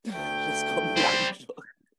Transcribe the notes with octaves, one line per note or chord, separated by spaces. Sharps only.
D2 A3 G5
G3 C4 C5